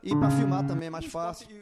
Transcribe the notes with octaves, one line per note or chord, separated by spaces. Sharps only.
D3
C#3